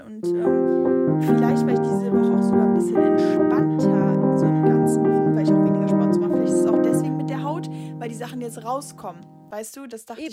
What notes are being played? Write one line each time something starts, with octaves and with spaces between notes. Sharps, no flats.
F3
C4 G4
F3
C4 G4
D#3
A#3 G4
D#3
A#3 G4
G3
A#3 G4
G3
A#3 G4
F3
D#4 G4
F3
D#4 G4
D#3
G3 C4
D#3
G3 C4
D#3
A#3 G4
D#3
A#3 G4
D#3
G3 D#4
D#3
G3 D#4
F3
C4 D#4
F3
C4 D#4
D#3